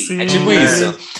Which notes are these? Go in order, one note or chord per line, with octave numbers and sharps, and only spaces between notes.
D3
D#3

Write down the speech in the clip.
Sim, é tipo é. isso.